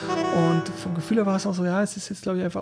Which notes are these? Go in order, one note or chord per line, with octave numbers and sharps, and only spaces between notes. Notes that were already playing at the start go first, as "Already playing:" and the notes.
Already playing: A2 E3 G3
F#4
E4
F#4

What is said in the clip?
Und vom Gefühl her war es auch so, ja, es ist jetzt, glaube ich, einfach